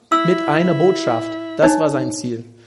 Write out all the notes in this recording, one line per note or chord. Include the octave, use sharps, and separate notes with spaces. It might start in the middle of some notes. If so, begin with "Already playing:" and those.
E4 E6
D4 D#4 C#5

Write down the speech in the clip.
mit einer Botschaft. Das war sein Ziel.